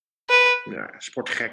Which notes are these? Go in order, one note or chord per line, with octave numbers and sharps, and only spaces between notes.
B4